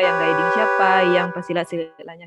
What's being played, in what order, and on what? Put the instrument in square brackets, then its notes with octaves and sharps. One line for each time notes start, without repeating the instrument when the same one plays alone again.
[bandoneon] G4 B4 C#5